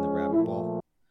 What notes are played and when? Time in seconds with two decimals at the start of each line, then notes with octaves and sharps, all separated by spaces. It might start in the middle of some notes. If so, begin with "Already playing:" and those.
Already playing: F3 G#3 C#4
0.33 A#2 F3 A3 E4